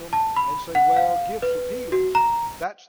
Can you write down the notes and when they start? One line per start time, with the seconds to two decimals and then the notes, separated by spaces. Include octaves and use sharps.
0.13 A5
0.36 B5
0.75 F#5
0.97 F5
1.42 B4
1.92 F#4
2.15 A#5